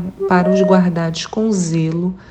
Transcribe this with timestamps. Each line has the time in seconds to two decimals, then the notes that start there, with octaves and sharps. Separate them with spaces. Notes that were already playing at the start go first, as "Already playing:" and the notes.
0.20 G4
0.31 F#4
0.42 D#5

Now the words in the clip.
para os guardares com zelo,